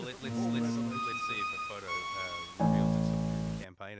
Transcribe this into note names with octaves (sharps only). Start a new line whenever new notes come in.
A#2
D#6
C#6
A1 G#5